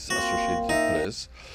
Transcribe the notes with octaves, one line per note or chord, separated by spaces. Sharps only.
A#3 C4 F4 F#4
D#4 E5